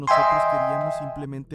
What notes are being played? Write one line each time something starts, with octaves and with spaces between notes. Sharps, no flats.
D#5 E5 G5 G#5 C6